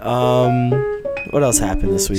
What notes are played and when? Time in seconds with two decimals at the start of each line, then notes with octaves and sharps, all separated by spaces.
0.22 A4
0.43 F5
0.72 G#4
1.05 C#5
1.17 D#7
1.53 D4
1.85 G3